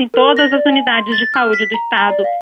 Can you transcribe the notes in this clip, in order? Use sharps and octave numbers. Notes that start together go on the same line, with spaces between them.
A#4
A#6
D5
G#5
C6
A6
F6
B6
A#5
A#5
D5
F5